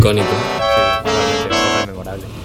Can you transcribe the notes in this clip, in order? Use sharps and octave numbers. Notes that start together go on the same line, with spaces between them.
F#2 B2 F#3 G3 A3
C#5 E5 G5
C#3 A3 A#3
A3 B3 D4 E4 C5 C#5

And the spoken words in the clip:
Icónico. Sí, realmente un papel memorable.